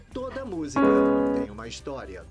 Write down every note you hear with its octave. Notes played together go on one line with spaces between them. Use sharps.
C#4
G#3 B3